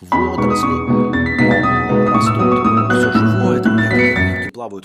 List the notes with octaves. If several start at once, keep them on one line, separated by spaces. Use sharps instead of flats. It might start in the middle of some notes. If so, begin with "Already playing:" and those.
E2 B5
B2 G#3 B3 D#4 C#6
D#6
E2 C#6
B2 G#3 B3 D#4
E2 A6
B6
B2 G#3 B3 D#4 B6
A6
E2 D#6
B2 G#3 B3 D#4
D#6
A2 C#6
E6
F#3 B3 D#6
C#6
A2 D#6
E6
F#3 B3 F#6
F#6
A2 E6
F#3 B3
A2 F#6
A6
F#3 B3 B6
C#7
B6
F#2 A6